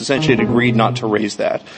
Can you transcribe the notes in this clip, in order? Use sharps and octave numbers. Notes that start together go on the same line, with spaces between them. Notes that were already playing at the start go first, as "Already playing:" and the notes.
D#3
B2
G#3
B2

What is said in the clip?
Essentially had agreed not to raise that.